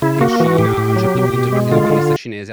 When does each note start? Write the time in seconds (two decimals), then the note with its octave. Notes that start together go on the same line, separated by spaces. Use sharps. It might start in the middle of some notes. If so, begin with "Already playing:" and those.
0.02 C#3 E4
0.21 A#3 F#4
0.40 E3 F#4
0.58 A2 G4
0.77 A2
0.96 F#3
1.15 B2
1.34 B2
1.52 G#3
1.71 D3 F4
1.89 D3